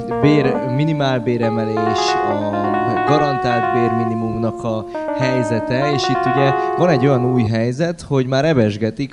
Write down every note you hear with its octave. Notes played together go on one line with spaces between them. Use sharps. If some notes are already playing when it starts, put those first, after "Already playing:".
Already playing: A#3
A#3
G#3
B3
D4
G#4
F4
F#4
G#4
F#4
D4
D#4
F4
F#4
F#4
F#4
G#4
F#4
F#4
F4
D#4
D4
D#4
F4
F#4
F#4
F4
F#4
G#4
F#4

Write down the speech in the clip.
bér, béremelés, a garantált bérminimumnak a helyzete, és itt ugye van egy olyan új helyzet, hogy már ebesgetik,